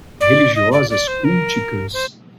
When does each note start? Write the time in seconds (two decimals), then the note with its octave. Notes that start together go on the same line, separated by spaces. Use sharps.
0.21 D5
0.55 D#5
0.72 D5
0.90 D5
1.07 C5
1.24 A#4
1.93 C5